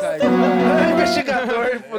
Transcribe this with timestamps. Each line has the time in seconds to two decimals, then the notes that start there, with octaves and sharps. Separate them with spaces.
0.22 F#3 A#3 B3 C#4 F#4
0.60 B3
0.78 E4
0.97 F4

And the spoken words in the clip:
Caiu. É, investigador.